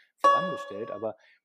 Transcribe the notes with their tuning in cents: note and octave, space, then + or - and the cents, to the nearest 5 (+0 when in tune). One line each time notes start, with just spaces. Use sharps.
C#5 +25